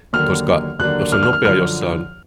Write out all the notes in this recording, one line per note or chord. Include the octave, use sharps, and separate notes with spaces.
D#2 D3 F#3 A#3 F6
D#2 D3 F#3 A#3 D4 F#6
F6
F6
F6
F#2 D3 F3 F6